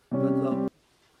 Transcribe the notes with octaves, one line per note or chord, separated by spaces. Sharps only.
C3 G3 C#4 G4
G3 C4 G4